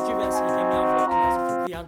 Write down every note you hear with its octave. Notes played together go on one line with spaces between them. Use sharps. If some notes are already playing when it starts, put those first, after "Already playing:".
Already playing: C4 D#4 F#4
G#5
C4 F4 A#5